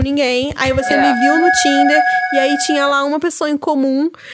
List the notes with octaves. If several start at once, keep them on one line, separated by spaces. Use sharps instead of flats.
F#5 G#6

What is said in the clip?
ninguém. Aí você É. me viu no Tinder e aí tinha lá uma pessoa em comum,